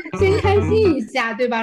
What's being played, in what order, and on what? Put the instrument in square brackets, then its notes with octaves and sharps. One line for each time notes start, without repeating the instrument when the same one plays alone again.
[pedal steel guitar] F#3
[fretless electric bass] F#2 [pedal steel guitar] G3
[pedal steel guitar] E3
D#3
[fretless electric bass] F#2 [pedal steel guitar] G3
[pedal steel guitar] A3
D#3
[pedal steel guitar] E3 [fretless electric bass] B3
[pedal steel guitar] F#3